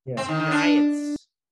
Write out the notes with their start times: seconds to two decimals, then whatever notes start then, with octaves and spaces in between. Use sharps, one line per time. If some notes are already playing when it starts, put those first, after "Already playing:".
0.17 C4
0.28 D#3
0.40 D#3
0.51 D4